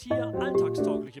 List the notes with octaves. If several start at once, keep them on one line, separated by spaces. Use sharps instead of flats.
A2 D#5
F#3 C4 G4
A#2 G4
A3 D4 F#4